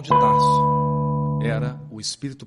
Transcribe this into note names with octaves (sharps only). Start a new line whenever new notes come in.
D2 B4